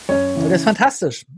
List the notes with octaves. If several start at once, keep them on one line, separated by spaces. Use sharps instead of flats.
F#2 C#5
C#3 E3